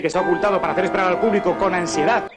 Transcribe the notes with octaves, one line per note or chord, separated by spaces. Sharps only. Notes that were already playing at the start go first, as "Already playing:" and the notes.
A5
G3 G4 G5
A#3
E5
A2 G5
F5
A2
G3 E5
F5
E5
A#3
E5
A2
A2
G3 G4 G5